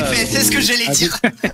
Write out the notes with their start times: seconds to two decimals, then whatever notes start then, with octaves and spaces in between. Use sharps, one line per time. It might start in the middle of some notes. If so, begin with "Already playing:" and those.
Already playing: A#1 G#2 F#3 C4 D#4
0.30 A#2 G#3 D#4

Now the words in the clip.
VPN, c'est ce que j'allais Ah, dire.